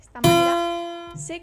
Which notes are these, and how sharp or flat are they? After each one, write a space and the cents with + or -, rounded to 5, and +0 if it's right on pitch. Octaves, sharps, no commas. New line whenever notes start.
F4 -35 B5 +0